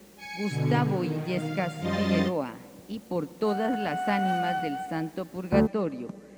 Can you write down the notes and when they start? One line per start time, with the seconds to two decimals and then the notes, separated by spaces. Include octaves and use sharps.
0.16 G#5 C#7
0.49 B2 D3
1.00 D#3
1.33 F5
1.79 F#2 F3 G3 D#5 C6 A6
3.45 F#5
5.52 D2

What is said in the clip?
Gustavo Illescas Figueroa y por todas las ánimas del Santo Purgatorio,